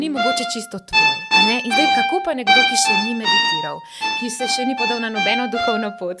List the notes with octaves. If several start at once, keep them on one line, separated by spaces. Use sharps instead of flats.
F5
A5
A5
G5
G5
A5
A#5
A5
G5
A5
G5
F5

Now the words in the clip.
ni mogoče čisto tvoj. In zdaj, ja. kako pa nekdo, ki še ni meditiral, ki se še ni podal na nobeno duhovno pot,